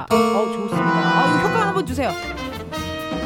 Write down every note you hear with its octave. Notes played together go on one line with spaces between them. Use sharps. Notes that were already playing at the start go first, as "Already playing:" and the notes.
A3 A#3
E3 F3 C4 F#4 B4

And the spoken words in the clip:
아이돌. 어 좋습니다. 아 이거 이조아. 효과 한번 주세요.